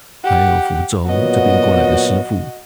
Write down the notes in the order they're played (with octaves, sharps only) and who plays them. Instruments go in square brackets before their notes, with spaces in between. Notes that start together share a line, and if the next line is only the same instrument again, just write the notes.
[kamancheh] G4 F#5
[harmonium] A#2 F#3 B3 [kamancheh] F#4 D#5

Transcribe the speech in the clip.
还有福州这边过来的师傅，